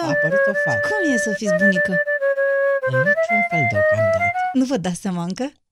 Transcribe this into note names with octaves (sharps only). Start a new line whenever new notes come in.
D5
C#5
D5
D#5
D5
D5
D5
D5
C#5
C#5
C5
C5
D5
E5
F5
F5
D#5
E5
F5
F#5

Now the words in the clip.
A apărut o fată. Cum e să fiți bunică? În niciun fel deocamdată. Nu vă dați seama încă?